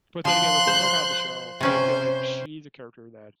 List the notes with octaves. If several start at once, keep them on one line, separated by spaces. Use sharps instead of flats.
F3 C6 F#6
C5
C3 C#4 B4 C5